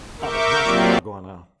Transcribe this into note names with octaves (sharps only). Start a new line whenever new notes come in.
A#4 E5 C#6 D6 G6
F#3 A#3 C4 F4 G4 D5